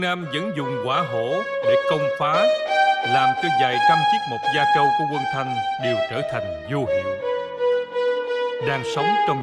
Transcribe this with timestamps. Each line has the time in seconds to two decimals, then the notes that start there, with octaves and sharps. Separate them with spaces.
0.24 C#5
0.58 B4
0.93 C#5
1.28 C#5
1.64 C#5
2.33 D#5
2.68 G5
3.03 G5
3.38 G5
3.73 G#5
4.43 G#5
5.13 G5
5.48 G5
5.82 E5
6.18 D#5
6.87 C#5
7.23 B4
7.58 B4
7.93 B4
8.27 B4
8.62 A#4
8.97 G#4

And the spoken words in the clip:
nam vẫn dùng quả hổ để công phá, làm cho vài trăm chiếc mộc gia trâu của quân thanh đều trở thành vô hiệu. Đang sống trong